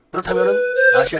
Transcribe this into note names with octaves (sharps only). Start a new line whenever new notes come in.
A#4
B4
C5
B4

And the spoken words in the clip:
그렇다면은 아시아